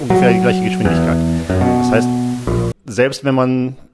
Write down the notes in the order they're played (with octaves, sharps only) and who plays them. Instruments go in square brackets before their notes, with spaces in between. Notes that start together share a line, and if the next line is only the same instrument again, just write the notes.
[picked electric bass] F#3
E2
F#2
B2
A#1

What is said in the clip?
ungefähr die gleiche Geschwindigkeit. Das heißt, selbst wenn man